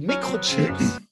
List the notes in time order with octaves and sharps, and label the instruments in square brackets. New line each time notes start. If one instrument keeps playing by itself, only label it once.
[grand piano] F#3 [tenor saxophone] C#4
[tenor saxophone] C4
[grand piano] F#3
[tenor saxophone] B3
[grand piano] C#3 [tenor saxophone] C4
[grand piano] F#2 [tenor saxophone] B3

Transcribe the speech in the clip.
Mikrochips,